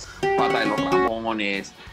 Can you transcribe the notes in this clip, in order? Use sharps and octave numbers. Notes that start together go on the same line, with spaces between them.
G4
C#4
F#5
C#4
C#4
F#4